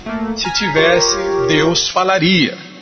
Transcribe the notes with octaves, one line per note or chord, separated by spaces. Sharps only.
A3 A#3
G#5 A#5 F6 B6
F4 G4 A#4 C#5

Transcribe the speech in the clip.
Se tivesse, Deus falaria.